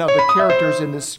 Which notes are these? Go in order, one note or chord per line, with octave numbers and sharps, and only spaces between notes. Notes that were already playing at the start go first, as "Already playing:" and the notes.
C#5
B5
D#6
E5
C5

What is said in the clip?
of the characters in this